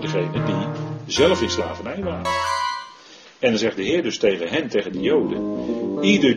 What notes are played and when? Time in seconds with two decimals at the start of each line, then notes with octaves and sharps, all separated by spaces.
0.03 D#3
0.35 A#2 D3 D#3
1.15 F2 F4 A#5 F#6 D7
2.02 F2
2.25 C#5 E5 A#5 B5 C#6 G#6
2.43 B5 C6 D6 F#6 G6
4.96 C#2
5.10 F2
5.21 G#1
5.35 G#2
5.55 B1
5.68 A#2
5.81 G2
5.96 D3
6.16 A1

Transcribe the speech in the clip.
degene die zelf in slavernij waren. En dan zegt de Heer dus tegen hen, tegen de Joden: Ieder